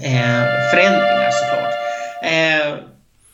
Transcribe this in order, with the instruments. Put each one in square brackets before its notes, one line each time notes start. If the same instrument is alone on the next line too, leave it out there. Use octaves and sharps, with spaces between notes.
[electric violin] D5 F5